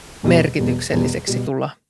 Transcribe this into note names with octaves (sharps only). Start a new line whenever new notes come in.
E2 B2 G3
E2 B2 G3
E2 B2 G3
B2 G3